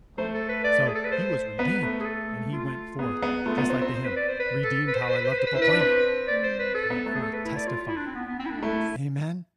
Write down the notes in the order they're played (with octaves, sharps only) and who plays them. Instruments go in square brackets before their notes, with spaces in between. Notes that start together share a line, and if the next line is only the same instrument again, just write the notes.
[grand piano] A3 [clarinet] C5
[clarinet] A4
B4
D5
G#4
A4
B4
C5
[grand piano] B3 [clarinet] B4
[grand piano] A3
[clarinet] G#4
A4
F4
[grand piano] B3 [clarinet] G#4
[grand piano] B3
[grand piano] A3 [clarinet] F4
[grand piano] B3
C4
C4
[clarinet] C5
B4
D5
C5
B4
A4
B4
C5
B4
C5
B4
C5
B4
C5
B4
[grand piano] E4 [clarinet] C5
[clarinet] B4
[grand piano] D4
C4
[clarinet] D5
C5
B4
A4
[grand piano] B3
A3
[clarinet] G#4
A4
B4
E4
D5
F4
E4
D4
C4
B3
B3
C4
E4
D4
[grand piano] A3 [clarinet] E4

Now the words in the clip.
Wow. So he was redeemed and he went forth, just like the hymn, redeemed how I love to proclaim it. Mm, He went forth testifying. yes. Amen.